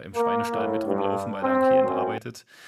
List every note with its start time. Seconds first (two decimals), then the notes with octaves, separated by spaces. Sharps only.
0.15 A#3
0.53 A2
0.86 G2
1.43 C4
1.84 F#2